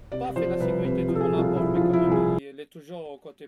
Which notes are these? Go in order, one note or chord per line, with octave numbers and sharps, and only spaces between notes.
C3 D5
F3 C5
C2 B4
C3 B4
F3
A4
G#4
C2
F4
F3 E4
F4
F3
E4
C2
G#4